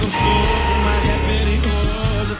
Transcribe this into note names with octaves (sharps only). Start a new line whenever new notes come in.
G4 A4 A#4 D5 A#5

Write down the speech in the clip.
gostoso, mas é perigoso.